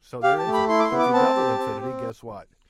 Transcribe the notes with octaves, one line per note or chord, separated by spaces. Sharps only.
G4 F5
A5
A3
B5
E4 C6
D6
C6
B3
D6
C4 A5
G4
C4
C4